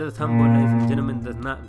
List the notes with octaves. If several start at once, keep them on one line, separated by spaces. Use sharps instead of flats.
A#2